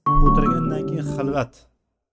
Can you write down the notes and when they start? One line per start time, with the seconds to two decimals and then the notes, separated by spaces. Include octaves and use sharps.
0.06 D3 C#6
0.26 F#3 A3 C#4 F#4 C#6
0.46 B2 E6
0.66 G3 C#4 E4
0.86 D3
1.06 G3 D4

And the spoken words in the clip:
o'tirgandan keyin xilvat.